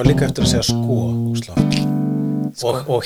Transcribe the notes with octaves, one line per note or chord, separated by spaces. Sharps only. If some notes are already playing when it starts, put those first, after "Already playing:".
D#1 C3 F3
D#2 B2 F#3 G#3
A#2
D3 G3 A3 B3